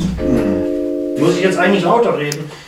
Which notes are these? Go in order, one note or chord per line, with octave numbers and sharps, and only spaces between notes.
D4 F4 A4 C5 D#5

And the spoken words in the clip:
Hm. Muss ich jetzt eigentlich lauter reden?